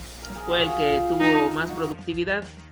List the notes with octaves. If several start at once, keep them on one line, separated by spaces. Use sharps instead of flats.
A#4
G#4
F#4
F4 G#4
D#4
D#4 F#4